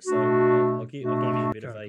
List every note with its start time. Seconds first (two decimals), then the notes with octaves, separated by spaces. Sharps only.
0.06 B2 A3 D4 F#4
1.00 B2 A3 D4 F#4